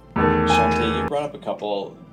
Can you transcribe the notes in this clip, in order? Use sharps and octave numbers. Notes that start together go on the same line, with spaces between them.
E2 D#3 A3
G#5